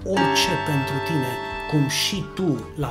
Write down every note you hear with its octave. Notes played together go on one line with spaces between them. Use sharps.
C#4 G4 E5 A5 A#5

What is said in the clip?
orice pentru tine, cum și tu la